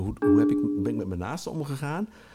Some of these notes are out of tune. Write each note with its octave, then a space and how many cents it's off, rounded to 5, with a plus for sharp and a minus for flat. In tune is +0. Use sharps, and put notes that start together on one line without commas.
D4 +0 G#4 -10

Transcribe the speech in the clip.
Hoe, hoe heb ik, ben ik met mijn naasten omgegaan?